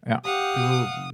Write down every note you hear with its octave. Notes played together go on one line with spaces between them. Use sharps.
G4 F5 F#5 D#6